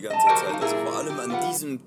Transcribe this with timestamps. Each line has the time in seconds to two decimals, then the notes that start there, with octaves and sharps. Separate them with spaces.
0.10 D#5 A5
0.29 F#4 G4 A4 A#4 C5
0.49 D#4 F5
0.61 A#2 E4 G#4 A#4
1.10 G4
1.30 F4 B4 F#5